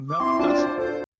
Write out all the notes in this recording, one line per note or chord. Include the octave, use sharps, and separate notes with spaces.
D6
C4 E4 C6
D4 F4 A5
D5
C5
F4 A4 C5